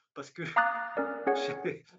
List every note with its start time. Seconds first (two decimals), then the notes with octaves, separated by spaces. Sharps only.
0.56 F5 A#5 D6 D#6 F#6 A6
0.97 C#4 A#4 D5
1.27 C#4 G#4 C#5 F#5